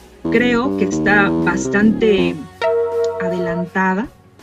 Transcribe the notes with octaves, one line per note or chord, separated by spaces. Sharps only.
E2
F#1
G2
D#2
E2
C2
C3
D1
F#3
F2
A#4 E5